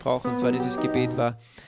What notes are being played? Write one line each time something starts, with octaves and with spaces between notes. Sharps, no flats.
B3
F#3
G4
D#4
B2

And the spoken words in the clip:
brauche. Und zwar dieses Gebet war,